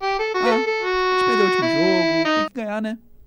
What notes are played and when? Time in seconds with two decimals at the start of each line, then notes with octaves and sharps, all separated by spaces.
0.02 G4
0.19 A4
0.34 F#4
0.46 B4
0.50 A4
0.66 A4
0.82 F#4
1.62 E4
2.25 D#4